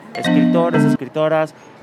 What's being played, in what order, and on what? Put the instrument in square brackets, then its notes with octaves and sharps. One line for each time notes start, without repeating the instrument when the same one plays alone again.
[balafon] F5
F3 B3 D4 D#5
D3 G#3 B3 D4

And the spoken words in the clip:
escritores, escritoras.